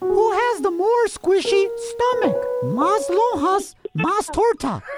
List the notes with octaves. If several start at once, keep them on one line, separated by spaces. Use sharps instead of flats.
F#4
G#4
A#4
B4
C#5
B4
C#5